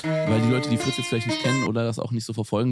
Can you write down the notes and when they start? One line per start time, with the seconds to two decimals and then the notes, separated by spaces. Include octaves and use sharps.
0.04 D#3
0.26 D3
0.80 F4
1.29 D#4
1.44 C5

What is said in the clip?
weil die Leute, die Fritz jetzt vielleicht nicht kennen oder das auch nicht so verfolgen,